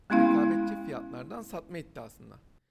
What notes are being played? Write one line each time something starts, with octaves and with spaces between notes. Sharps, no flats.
G#3 B3 C#4 E4 F5